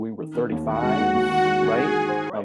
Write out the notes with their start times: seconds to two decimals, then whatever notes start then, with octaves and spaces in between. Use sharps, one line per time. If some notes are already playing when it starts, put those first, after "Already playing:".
0.20 D#3
0.35 D#3
0.52 D#2
0.67 D#3 F#4 F#5
0.82 G#3
0.99 D#2
1.14 D#2 F#4 F#5
1.30 D#3
1.45 G#3
1.61 D#3 G#4 G#5
1.78 D#3
1.93 D#3
2.09 C5